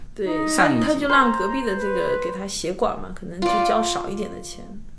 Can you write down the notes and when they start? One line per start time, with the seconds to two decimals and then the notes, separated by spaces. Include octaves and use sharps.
0.24 D#4
1.09 C5 A#5
1.76 B4
3.42 F4 D5